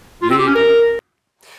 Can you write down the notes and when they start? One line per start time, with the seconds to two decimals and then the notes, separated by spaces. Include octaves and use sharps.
0.22 F4
0.30 C4
0.39 G4
0.47 C#4
0.55 A#4